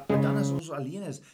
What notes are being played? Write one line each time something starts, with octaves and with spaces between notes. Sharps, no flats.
C#3 G#3